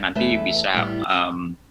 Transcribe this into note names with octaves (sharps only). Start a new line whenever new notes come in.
B2 A3 B4 E5
E2
A2 G3 B3